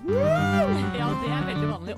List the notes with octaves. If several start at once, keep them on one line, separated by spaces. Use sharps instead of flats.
G2
D#3
G2
G3
G2
F#3
D3
C4
D3
F#3
D3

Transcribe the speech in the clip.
Woo! Ja, det er veldig vanlig.